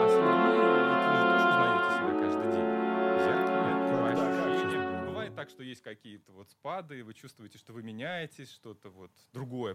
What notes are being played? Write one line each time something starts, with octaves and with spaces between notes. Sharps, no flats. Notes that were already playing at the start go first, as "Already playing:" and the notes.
Already playing: F#3 A3 C4 A4
F4
F4
F#3 A3 C#4 D#4
F4
F#4